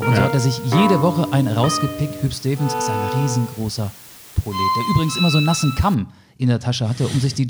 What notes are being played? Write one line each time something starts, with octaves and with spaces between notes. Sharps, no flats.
A#4
F5
G2
D#5
B3 A4
C6
E6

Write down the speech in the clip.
Und so Ja. hat er sich jede Woche einen rausgepickt. Hüb Stevens ist ein riesengroßer Prolet, der übrigens immer so einen nassen Kamm in der Tasche hatte, um sich die